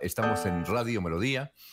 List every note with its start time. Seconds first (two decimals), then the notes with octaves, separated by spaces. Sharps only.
0.22 E2 A4 D5 F#5 D#6 G6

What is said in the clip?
Estamos en Radio Melodía.